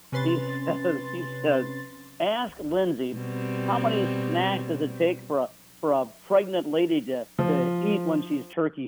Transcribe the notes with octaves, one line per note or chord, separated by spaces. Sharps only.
C3 C#4 B4 C6 A6
B2 G3 C4
F3